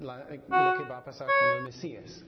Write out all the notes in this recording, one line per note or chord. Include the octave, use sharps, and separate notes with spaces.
F#4
C#5